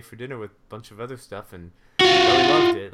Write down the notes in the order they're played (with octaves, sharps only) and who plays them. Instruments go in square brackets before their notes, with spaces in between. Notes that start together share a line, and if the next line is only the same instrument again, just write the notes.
[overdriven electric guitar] F4 F#4